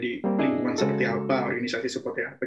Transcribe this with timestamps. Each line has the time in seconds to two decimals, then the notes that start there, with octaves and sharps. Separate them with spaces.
0.24 G3 A#3 C4
0.39 D4 E4 G#4 D#5
0.78 C#3 G#3 F#4 A4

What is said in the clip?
di lingkungan seperti apa, organisasi seperti apa.